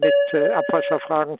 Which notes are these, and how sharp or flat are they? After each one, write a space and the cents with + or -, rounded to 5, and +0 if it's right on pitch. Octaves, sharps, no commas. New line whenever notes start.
C#5 +45